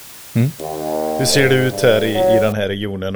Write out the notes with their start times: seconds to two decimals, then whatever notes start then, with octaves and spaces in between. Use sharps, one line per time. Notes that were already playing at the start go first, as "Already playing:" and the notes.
0.60 D#2
1.30 G#2
1.70 G2
2.15 F#3